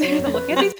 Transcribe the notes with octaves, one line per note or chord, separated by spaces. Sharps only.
F#3 C#5
F2
C#4 B4
F#3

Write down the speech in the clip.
because I'm looking at these